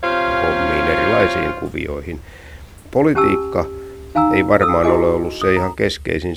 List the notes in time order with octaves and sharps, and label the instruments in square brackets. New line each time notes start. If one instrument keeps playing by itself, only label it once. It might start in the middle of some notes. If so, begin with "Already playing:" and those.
[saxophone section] C3 F3 F4 C5 C#5 F5
[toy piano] C#4 G4 G#5 A5 E6
D#4 F5 G#5 A#5 E6
A4 D#6 E6
E4 F#4 G#4 D#5 G#5 D6
D#6
A#5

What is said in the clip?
hommiin, erilaisiin kuvioihin. Politiikka ei varmaan ole ollut se ihan keskeisin